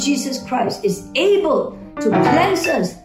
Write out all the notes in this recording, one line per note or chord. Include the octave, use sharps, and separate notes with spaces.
D4
B2 D#3 E3 F#3 E4
F#1 B3 A5
E4
A6 E7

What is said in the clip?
Jesus Christ is able to cleanse us